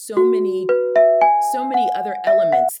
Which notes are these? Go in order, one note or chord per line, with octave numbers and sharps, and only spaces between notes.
F#4
B4
E5
G#5
F#5
E5
F#5